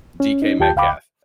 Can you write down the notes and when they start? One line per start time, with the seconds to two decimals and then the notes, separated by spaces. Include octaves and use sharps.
0.20 C#4
0.42 C#4 D#4
0.60 D#2 F4 G4 G5 A5 G6
0.76 C#2 F5 G5 B5 D6